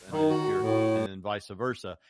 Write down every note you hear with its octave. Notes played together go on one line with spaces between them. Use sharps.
D#3
F#4
A2